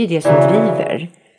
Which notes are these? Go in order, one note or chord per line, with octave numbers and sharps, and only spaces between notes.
C#3 E3 F#3 D5 E5 A#5